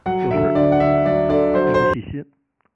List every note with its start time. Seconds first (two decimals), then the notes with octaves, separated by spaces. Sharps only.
0.06 F#3 F#5
0.31 D3 E5
0.55 D2 D5
0.72 F#5
0.80 D2 E5
1.05 F#3 D5
1.29 D3 D5
1.54 F#3 C5
1.74 C5